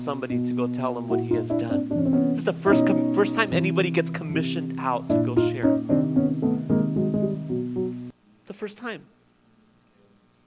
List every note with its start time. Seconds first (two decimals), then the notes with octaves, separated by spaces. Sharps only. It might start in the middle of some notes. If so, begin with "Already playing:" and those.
Already playing: B2
0.30 B2
1.10 A#2 E4 F#4
1.31 D#4 F4
1.50 D4 E4
1.70 C4 D4
1.90 C3 D4
1.95 E3 C#4
2.05 C4
2.13 B3 C#4
2.66 E4
2.69 B2 C#4 D#4
3.50 C3 E3
4.29 C3 E3
5.09 A#2 D4 E4
5.36 D#4 F4
5.63 C#4 D#4
5.89 C3 D#3 C4 D4
6.16 B3 C#4
6.42 A3 B3
6.69 C3 D#3 G#3 A#3
6.96 F#3 G#3
7.14 G#3
7.22 G3
7.49 B2 F#3
7.76 F#3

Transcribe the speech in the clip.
somebody to go tell them what he has done. This is the first, com- first time anybody gets commissioned out to go share. The first time.